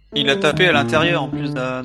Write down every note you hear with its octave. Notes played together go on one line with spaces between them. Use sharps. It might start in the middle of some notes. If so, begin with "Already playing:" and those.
A3
G3
D#3
A#2
D#3
D3
D3